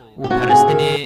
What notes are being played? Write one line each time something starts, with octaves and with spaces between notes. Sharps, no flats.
G4
C3 F#4
C3 G#4
D#3